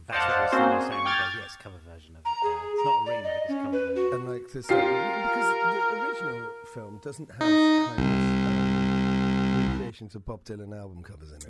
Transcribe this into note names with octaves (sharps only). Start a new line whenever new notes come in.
C5 D5 D#5 F5 F#5 A5
A#3 C4 C#4 F#4 C5
G#4
C#6
G5 D6 F6 G#6 A6
A#5
G#4
A#5
D5
D#5
C#4
B4
F#4
F4 G4 A#4 C7
D#4
C2